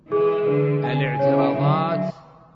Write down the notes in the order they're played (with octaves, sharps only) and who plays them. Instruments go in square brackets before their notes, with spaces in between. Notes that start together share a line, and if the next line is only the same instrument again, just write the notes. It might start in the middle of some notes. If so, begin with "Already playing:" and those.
[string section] E3 G#3 [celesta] G#4
[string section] D3 [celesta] B4
[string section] D3 [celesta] G#5
[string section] C#3 E3 [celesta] C#5
[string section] D3 F#3 [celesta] E5
[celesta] E5